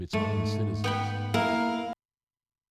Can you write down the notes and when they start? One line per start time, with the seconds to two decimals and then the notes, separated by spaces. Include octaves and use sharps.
0.13 G#2 A3
0.84 B3 G5 B5
1.34 A#3 E4 A#4 F5